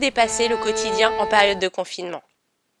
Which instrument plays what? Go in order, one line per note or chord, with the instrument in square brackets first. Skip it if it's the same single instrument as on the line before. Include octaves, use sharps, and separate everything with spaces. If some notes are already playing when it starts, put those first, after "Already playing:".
[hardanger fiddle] A3 A4